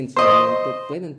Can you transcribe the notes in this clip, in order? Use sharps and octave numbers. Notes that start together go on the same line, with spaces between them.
C5 D#5